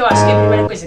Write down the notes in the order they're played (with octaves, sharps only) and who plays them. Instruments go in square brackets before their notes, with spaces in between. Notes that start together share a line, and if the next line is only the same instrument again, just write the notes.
[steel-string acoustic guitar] G#2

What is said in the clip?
eu acho que é a primeira coisa